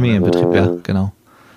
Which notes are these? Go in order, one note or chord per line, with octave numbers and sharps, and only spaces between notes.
F2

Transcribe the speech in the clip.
Familienbetrieb, ja. genau.